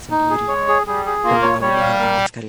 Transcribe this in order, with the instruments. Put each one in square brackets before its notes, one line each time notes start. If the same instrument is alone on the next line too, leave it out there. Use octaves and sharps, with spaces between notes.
[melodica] D#4
G#4
[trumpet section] G#3 [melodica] C#5
[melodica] G#4
[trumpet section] G3 [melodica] G#4
[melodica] G#4
[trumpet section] A#3 [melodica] F4
[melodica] C#5
[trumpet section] G3 [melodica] C#5
[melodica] F5
A#3